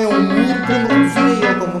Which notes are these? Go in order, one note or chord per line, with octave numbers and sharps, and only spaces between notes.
F#3 C#4
C#4
F#3
B3
B2
B3
B2 C#4
F#3 C#4
F#3 B3